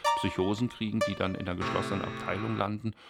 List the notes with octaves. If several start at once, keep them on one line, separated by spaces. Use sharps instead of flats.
D5 A#5 D6
D5
A2 C3 C#6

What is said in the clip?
Psychosen kriegen, die dann in einer geschlossenen Abteilung landen.